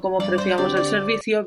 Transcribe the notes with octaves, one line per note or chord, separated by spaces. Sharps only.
G2 D5
C5
D3 C4 G4 D5
D5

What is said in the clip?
cómo ofrecer ofrecíamos el servicio,